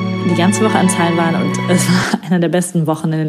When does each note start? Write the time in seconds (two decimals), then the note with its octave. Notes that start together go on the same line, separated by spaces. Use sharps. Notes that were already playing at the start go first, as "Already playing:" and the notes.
Already playing: A2 F#3 C#6
0.19 A5
0.61 B5
1.03 B2 F#3 C#6
1.45 B5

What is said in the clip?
die ganze Woche an Zahlen waren und es war einer der besten Wochen in den